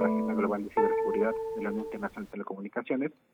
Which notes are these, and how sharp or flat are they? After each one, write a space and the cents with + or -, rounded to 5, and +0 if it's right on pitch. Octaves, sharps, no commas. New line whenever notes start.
A3 -5 B4 +0 D5 +0
A4 +30 A5 +0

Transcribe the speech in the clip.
la agenda global de ciberseguridad de la Unión Internacional de Telecomunicaciones,